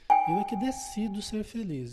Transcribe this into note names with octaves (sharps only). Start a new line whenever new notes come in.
G5 G#5